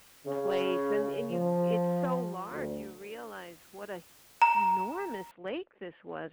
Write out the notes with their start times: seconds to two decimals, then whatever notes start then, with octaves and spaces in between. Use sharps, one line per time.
0.26 C#3
1.30 F3
2.51 D2
4.42 A#5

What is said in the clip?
place. And and you it's so large you realize what a enormous lake this was.